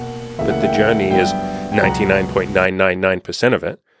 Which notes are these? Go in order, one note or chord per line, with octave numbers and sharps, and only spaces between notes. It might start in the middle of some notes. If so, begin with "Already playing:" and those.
Already playing: B2 A#3 F#5
D2 C#3 E3 A#3 E5
F#5
E5 G5
F#5
G2 F#3 B3 E5 G5
G5
C#2 B2 F#3 B3 F#5 A#5